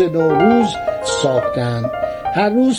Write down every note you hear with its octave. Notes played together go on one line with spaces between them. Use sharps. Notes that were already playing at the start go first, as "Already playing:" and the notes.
Already playing: C5
A#4
G4
G5
F5
G5
G#5
F5
D#5
C5
A#4
C5
D#5
D5
D#5
F5
D#5
G5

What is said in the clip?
نوروز ساختند. هر روز